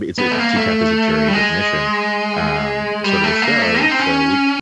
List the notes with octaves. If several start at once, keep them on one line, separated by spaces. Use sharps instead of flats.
B3
A3
A#3
A3
G3
G#3
G3
A3
A#3
A3
D#4
C4
C#4